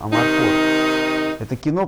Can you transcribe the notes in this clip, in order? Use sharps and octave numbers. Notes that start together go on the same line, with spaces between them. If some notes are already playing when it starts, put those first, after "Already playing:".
C3 D#3 D#4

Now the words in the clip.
«Амаркорд». Это кино